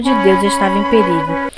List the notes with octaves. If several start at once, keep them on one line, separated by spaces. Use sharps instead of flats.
C#4 B5
C#4
B4
C#4